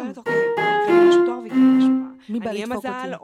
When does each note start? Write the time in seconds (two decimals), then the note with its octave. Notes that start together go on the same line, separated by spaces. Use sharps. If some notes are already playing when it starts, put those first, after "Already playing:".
0.26 A#4
0.57 G#4
0.88 F4
1.50 C4